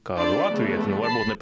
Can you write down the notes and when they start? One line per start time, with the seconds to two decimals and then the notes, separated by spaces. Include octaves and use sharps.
0.16 D4 E4 F4 C5 D5
0.50 C#3 E3 A3 B3
1.04 A5 B5 C7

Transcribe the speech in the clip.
kāda latvieta. Nu, varbūt ne